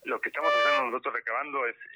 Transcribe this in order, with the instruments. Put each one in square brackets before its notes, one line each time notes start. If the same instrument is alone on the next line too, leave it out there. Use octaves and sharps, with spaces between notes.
[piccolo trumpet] D5